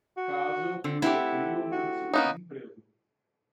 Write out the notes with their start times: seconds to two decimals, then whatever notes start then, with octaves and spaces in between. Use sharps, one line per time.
0.17 F#4
0.84 D3 C4
1.02 A3 C4 E4 G4 F#5
1.72 F#4
2.14 A#3 B3 C#4 D#4